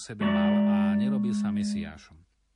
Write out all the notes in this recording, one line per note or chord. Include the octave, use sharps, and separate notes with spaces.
G#3 D4 F#4 D5 E5 A#5